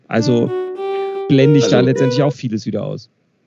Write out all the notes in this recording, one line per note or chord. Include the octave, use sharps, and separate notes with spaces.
D4
F#4
G4
A#4
B4